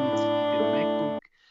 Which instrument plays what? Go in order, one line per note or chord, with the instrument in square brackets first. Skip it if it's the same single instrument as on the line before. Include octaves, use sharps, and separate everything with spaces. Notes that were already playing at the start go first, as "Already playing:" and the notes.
Already playing: [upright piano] A2 [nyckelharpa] D4
[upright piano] A2
A3